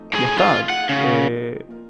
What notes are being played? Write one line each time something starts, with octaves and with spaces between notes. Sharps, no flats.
A2 G#4
F4
F#5
C#3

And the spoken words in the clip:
Ya está. Eh,